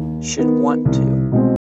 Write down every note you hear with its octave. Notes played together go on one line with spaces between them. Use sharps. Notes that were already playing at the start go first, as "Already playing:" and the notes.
Already playing: D#2
D#3 B3
C2
B2 G#3 C4